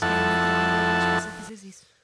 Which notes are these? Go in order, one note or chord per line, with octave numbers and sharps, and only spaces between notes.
F2 E4 A4 F#5 A5